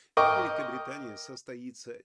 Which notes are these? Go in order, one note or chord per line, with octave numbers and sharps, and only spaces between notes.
A#4 D#5 G5 C#6 D6